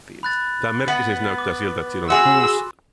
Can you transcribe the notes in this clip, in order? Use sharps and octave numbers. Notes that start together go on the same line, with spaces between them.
B5 F#6 A6
B3 F#7
D6
F#4 G#4 C6 E6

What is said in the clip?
fiilis. Tämä merkki siis näyttää siltä, että siinä on kuusi